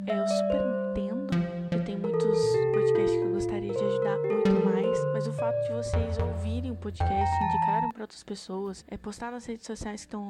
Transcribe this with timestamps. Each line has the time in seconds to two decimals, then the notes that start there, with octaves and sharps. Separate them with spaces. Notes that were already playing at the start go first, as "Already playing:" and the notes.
Already playing: G3
0.10 E5
0.31 D5
0.50 C5
1.32 F3
1.72 F3
2.04 A#4
2.13 E3 A4
2.34 A4
2.43 A#2
2.53 C3 G4
2.74 A4
2.95 A#2 F4
3.22 F4
3.34 A2
3.69 A#4
3.76 C3 C5
4.02 D3 A#4
4.24 G4
4.29 G3 A4
4.45 G3
4.57 F3 A#4
4.84 C5
4.98 D3
5.38 A#2 D5
5.66 A2
5.93 F2
6.19 F2
7.00 F2 G5
7.21 A#5
7.33 A#5
7.41 E3 A5
7.62 A#5